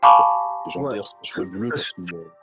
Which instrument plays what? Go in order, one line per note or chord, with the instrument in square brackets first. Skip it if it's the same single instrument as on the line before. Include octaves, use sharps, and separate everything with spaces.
[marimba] F5 G#5 A5 B5 C#6 D6